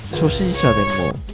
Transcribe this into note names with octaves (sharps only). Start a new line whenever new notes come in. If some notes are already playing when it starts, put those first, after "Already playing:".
C#2
C#5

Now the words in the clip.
初心者でも